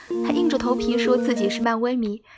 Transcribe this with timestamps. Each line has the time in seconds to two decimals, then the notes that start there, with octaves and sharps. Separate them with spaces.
0.11 A#3 F4
0.29 D4
0.46 D#4
0.65 A#3 F4
0.79 G#4
0.91 A#4
1.05 G#4
1.18 B4
1.36 D#5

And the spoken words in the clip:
还硬着头皮说自己是漫威迷。